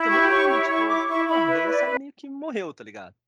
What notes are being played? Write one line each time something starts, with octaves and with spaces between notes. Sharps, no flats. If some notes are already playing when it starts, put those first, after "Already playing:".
Already playing: E4
G4 C#6
C#5 C#6
E4 C#6
E4 C#6
E4 D6
E4 C#6
E4 B5
B4 E5
B4 D5